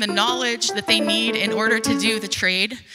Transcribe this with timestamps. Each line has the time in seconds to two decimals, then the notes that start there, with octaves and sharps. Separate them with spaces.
0.09 F4
0.28 F4
0.69 G4
0.88 E4
0.99 D4
1.07 E4
1.28 A3
1.47 A3
1.66 A3
1.85 C#4
2.06 A3